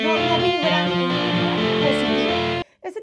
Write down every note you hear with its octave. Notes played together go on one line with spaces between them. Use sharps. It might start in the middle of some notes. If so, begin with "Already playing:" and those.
Already playing: A3
F4
F4
F3
F3
D4
F3
A3
D4
A3
F4